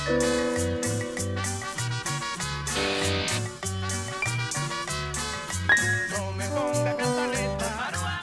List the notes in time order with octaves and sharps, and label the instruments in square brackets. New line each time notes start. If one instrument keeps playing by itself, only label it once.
[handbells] B3 E4 B4 C5 D5 A6
[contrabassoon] G2 [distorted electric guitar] B3 D#4
[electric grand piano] D7
G#6 A#6
[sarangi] D4
B3
G3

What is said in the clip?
No me ponga cantaleta,